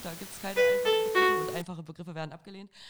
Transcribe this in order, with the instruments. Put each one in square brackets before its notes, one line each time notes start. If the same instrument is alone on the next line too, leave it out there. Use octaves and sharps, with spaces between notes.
[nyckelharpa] B4
A4
F#4